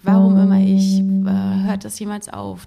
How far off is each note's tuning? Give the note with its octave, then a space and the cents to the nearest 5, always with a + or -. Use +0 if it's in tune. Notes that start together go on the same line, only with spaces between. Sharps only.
G3 -30